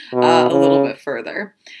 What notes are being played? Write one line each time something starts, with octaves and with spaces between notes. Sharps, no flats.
B2
C#3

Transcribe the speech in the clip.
uh, a little bit further.